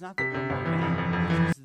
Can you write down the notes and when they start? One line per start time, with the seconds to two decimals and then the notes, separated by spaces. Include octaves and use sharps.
0.18 C3 B6
0.34 C3
0.50 G1
0.66 E3
0.81 F2
0.98 F2
1.13 F2
1.30 E3